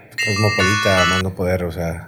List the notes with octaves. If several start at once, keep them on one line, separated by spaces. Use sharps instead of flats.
A#6 C7 E7 F7
D6
C#6 F#6 A6 A#6 C#7 F7
D6 E6 F#6 A6 B6 F#7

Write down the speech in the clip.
Cosmopolita, más no poder, o sea...